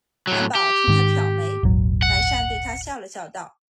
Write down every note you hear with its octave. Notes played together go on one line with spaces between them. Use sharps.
A2 F#3
G4
G#2 D#3
D#1 G#1 F#3
F#5